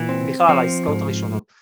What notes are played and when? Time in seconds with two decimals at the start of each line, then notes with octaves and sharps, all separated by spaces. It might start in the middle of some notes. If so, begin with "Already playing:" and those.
Already playing: A#2 E3
0.09 C4
0.49 F3 C4
0.88 G#2